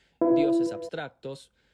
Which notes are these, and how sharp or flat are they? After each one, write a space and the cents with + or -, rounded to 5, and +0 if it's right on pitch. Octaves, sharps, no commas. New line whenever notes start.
E4 +30 B4 +10